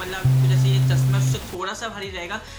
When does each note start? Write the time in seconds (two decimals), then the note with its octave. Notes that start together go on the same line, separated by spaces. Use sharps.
0.24 C3